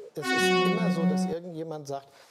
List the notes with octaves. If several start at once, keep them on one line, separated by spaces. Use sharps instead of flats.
C4 F#4
F#3
F3
F3
F#3